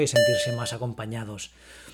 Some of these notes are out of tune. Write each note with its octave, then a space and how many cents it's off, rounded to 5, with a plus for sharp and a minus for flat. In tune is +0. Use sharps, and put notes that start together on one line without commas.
D5 +10